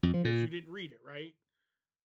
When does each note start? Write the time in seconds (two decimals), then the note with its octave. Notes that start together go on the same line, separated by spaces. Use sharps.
0.03 F2
0.14 F3
0.25 A#2